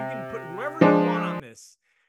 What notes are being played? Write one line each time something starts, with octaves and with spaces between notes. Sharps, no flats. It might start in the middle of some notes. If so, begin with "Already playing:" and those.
Already playing: C3
F3 G#3 D4